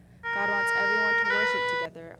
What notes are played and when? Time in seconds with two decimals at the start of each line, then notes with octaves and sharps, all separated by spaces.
0.25 A#4
1.24 A#4
1.30 B4